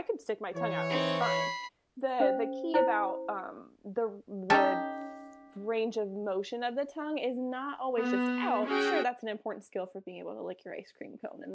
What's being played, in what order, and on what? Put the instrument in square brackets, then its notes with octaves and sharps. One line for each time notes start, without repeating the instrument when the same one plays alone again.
[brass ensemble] E3 C#5
[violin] C4 D#4
B5 C7
[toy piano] C#4 C5
E4 C5
[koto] C#4 A4 [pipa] D#4 G4
[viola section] B3
C#4 F#4 G#4 G5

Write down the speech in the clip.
could stick my tongue out just fine. The the key about um the the range of motion of the tongue is not always just out. Sure that's an important skill for being able to lick your ice cream cone and